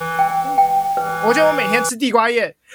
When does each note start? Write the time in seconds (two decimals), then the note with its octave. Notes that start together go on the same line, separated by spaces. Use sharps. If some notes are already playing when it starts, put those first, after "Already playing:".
Already playing: E3
0.19 G5
0.58 G5
0.97 E3 B4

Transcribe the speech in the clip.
嗯，我觉得我每天吃地瓜叶，